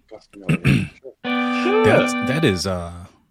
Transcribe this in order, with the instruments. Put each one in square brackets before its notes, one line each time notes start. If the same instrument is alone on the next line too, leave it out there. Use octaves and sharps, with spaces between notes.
[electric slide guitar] B3 [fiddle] D5 G5